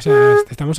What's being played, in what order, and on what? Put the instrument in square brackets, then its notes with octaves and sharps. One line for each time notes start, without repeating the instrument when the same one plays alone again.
[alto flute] G#4